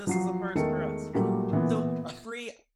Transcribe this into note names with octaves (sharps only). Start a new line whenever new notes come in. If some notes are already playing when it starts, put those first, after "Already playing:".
F3 F#3 C7
E2 D#3 G#3 A3 A#4 C#7
A#2 F#3 G3 A3 A#3
A#2 E3 B3